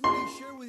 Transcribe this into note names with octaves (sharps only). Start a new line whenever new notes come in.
C6